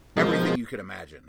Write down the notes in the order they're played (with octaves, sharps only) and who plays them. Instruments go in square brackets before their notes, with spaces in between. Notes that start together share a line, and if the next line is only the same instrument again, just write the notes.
[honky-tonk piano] B2 G#3 D#4 A#4 [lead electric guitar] F3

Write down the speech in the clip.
everything you can imagine.